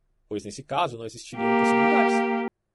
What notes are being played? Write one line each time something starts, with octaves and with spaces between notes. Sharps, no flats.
A#3 G4